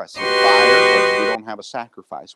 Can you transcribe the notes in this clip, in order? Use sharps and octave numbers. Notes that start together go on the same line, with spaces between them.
F#4 G4 B4 D#5 C6